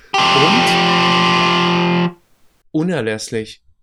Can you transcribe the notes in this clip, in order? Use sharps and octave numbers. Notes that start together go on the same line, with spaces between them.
F3 G4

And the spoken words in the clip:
Und unerlässlich